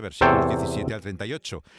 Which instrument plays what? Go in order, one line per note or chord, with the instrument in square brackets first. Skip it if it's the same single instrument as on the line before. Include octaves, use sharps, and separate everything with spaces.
[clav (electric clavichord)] E2 C3 A4 C5 C#5 G5